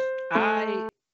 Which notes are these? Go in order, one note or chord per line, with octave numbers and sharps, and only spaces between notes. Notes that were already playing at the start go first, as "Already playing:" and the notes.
Already playing: C5
A3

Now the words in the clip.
I